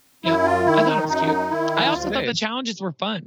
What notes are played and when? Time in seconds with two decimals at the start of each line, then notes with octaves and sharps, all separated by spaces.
0.24 F#2 E4
0.46 F4
0.66 D#3 E4
0.88 D#4
1.08 F#2 D#4
1.51 D#3 E4
1.93 D2 F4